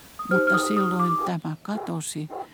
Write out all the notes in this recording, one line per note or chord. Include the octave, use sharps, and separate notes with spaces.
D#6
D#4 G4 C5 F6
F6
D#6
D#6
D6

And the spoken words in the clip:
mutta silloin tämä katosi